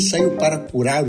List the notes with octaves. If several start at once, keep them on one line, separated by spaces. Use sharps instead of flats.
D3 G3 A#3 C5
D#5